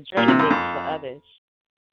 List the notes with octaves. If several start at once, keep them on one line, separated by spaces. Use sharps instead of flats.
A#2
C3
F#2
F2